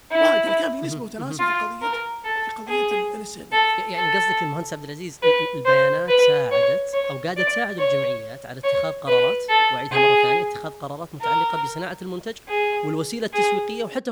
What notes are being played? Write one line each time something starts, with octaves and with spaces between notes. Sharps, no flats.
E4
F4
A#4
A4
G#4
A4
A4
B4
C5
B4
C#5
C#5
D5
C#5
C#5
B4
A4
G#4
A#4
G#4
G#4